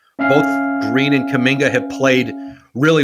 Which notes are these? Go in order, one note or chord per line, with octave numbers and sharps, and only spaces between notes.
C#4 E5 F5 G#5 F6 C7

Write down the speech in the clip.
Both Green and Kuminga have played really